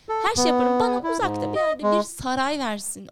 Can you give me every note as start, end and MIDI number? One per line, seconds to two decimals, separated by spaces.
0.09 0.26 69
0.37 0.98 59
1.03 1.18 64
1.21 1.54 44
1.55 1.73 75
1.83 2.00 56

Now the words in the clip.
Her şey yaparım. Bana uzakta bir yerde bir saray versin.